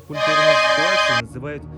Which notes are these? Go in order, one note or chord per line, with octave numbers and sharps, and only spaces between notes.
D5 D#5 G#5 C6 D#6 G6